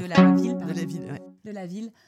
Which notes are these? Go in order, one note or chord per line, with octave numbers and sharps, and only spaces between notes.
F#3 C#4